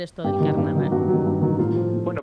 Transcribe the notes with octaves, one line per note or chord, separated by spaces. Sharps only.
G2 G4
D#3 F#3
G2
D#3 F#3
G2 F#4
F#3
D#3
G2
D#3 F#3
A2 F4
F3
A2